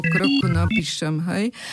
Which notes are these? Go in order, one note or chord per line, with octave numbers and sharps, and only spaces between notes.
E3
C#4
C3
F#2
A3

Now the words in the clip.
kroku napíšem, hej?